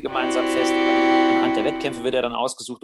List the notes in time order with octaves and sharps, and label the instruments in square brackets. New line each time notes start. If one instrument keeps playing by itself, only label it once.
[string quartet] C4 E4 F#4 G4 D5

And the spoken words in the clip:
gemeinsam fest und dann anhand der Wettkämpfe wird er dann ausgesucht,